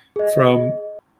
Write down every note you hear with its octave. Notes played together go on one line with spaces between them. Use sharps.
G#4 D#5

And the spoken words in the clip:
from